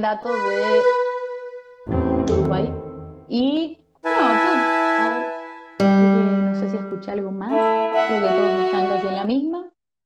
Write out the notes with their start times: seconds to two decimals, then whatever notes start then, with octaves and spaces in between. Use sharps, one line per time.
0.25 B4
1.87 A1 E2 C4
2.29 E2 D#3 C4 A4
4.05 E4 B4 E5 G#5 A5
5.80 G3
7.50 A3 E4
7.94 E5 F#5
8.26 F#4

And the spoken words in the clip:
dato de Uruguay. Y no, tú, a ver, creo que no sé si escuché algo más. Creo que todos están casi en la misma.